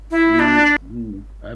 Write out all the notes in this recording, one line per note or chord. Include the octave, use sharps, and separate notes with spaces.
E4
D4